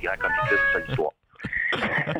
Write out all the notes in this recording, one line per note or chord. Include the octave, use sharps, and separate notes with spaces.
B4
A5
D#5
C#5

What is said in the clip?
grands comiques-là, c'est ça l'histoire.